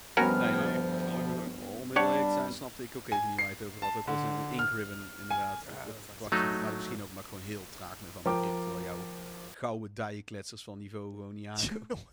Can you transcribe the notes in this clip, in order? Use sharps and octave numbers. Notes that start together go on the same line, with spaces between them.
D2 G2 F3 B3 C#4 F#4 A#4 F6
G3 D4 G4 C#5 F#5
G#5
C7
A5
D3
F6
G#5
F#3 A3 D#4
F3 A#4 G5 D6